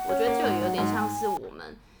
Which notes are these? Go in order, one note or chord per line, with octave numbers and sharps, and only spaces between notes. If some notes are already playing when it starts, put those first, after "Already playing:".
Already playing: F#5
C#4
A#3
G#2
F#3
G#2
G#2 G#5